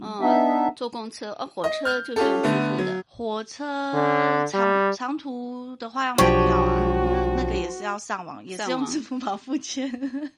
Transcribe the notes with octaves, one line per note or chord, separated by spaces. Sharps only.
B3 D4 D#4 E5
D#5
F6 G6
C#4 F4 G4 A4
D3 A3 B3
F#3
D3
G3
B1 F3 D4 F#4 G4 C#5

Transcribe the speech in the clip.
嗯，坐公车，哦，火车就是用支付的，火车长长途的话要买票啊，嗯哼哼那那个也是要上网，也是用支付宝付钱。